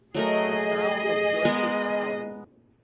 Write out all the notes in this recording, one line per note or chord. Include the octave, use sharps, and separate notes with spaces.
F#3 A3 G#4 A#4 D#5
G#3 B3 A#4